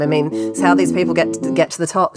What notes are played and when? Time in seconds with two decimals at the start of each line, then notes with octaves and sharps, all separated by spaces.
0.05 C3
0.31 A2
0.57 F#2
0.83 E2
1.02 E2
1.22 A2
1.42 C3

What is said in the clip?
I mean, it's how these people get get to the top.